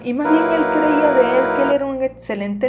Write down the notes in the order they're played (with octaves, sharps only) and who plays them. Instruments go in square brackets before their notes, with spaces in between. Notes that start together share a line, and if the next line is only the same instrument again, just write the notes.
[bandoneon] F#3 A#3 D#4 E4 A#4 B4